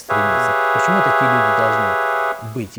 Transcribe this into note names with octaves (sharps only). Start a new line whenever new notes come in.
G4 G#4 B4 C#5 E5 F5